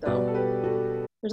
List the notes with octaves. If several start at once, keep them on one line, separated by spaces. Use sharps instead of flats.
B2 G3 B3 B4 D5
A4
G4 B4
F#4 A4